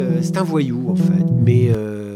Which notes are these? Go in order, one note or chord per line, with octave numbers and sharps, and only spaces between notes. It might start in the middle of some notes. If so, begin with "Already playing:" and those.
Already playing: F#3
E3
F#3
E3
F#3
E3
B2
A2